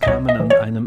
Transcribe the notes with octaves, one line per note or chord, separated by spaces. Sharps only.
D#5
C2 C#5
D#5
E3
C#5